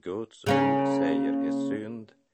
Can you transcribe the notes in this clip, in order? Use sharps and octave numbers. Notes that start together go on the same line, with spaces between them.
C#3 A#3 C#4